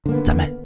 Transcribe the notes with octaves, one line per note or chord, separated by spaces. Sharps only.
D3 A#3 B3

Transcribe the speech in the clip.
咱们